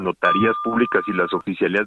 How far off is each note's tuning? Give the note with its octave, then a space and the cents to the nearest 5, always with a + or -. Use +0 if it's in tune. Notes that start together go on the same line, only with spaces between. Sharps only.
D6 +35